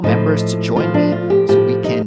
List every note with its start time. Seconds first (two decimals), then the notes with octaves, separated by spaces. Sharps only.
0.04 A2 F3 D#4
0.76 A2 F3 F4
0.94 D4
1.12 F4
1.30 G4
1.48 A2 F3 G4
1.84 D#4